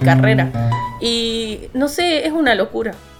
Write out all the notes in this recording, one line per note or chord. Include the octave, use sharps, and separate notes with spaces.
C3
A#2
B5